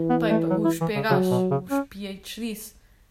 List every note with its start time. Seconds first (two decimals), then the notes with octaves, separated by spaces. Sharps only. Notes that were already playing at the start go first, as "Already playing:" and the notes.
Already playing: E3
0.10 B3
0.30 A3
0.50 F#3
0.65 E4
0.81 E3
0.95 C#3
1.10 C#3 F#3
1.31 B2
1.51 C#3
1.71 C#4